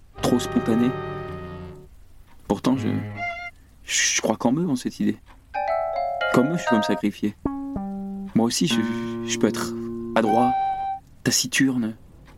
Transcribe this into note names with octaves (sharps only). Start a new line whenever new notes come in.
G#1 D3 F#3 G4 D#5
F2
G#2
F5
D5 G5 G#5 G6
E5 F#5 E6
C#5 F5
C5 D#5 G#5 F6 C7 F#7
D#5 F5 A#5 D#6 G6
C#4
G3
A#2
G5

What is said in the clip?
trop spontané. Pourtant, je je crois qu'en eux, en cette idée. Comme eux, je veux me sacrifier. Moi aussi, je, je peux être adroit, taciturne,